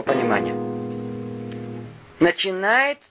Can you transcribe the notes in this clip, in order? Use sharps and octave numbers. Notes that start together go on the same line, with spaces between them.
A#2 D#3 G#3 A#3 B3 F4